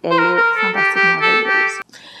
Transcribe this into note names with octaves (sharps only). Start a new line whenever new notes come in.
C5
A#4
A#4
A4
G4
G4
A4
G4